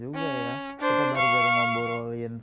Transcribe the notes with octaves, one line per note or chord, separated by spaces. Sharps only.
C#4
D4 C5
F5 C#6